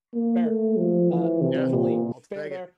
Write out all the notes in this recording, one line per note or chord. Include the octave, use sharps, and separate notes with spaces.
A#3
A3
F3
E3
C3
A#2